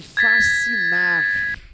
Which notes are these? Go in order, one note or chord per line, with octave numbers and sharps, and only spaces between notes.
G#6 A6 B6